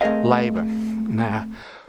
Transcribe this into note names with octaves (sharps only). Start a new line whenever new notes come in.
A3 C4 G#4 A#4 D#5 F5